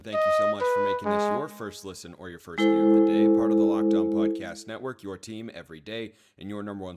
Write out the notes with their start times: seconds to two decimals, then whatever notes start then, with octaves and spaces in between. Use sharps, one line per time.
0.14 D#5
0.61 B4
1.05 G#3
2.58 G#3 E4 A4 C5